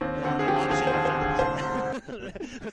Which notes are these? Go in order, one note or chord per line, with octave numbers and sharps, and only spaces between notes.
D#2 C4
D3 C4
G#4
F3 G4
D#2 G#4
C5
D#2
C5
D3
G#4
C2 C5
C3